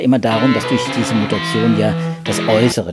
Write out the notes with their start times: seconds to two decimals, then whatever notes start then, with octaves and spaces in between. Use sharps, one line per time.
0.32 D3
0.59 B1 B4
0.87 C#3 C4
1.30 E3 C6
2.26 E3 G#3
2.49 B2 F3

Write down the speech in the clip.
immer darum, dass durch diese Mutation ja das Äußere